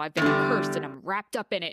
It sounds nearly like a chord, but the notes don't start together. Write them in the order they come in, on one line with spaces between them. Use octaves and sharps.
E2 D3 G3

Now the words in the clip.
I've been cursed and I'm wrapped up in it.